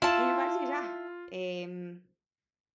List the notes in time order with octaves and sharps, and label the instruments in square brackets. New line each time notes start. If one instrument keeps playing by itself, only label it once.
[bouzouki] E4 A5 [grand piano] F4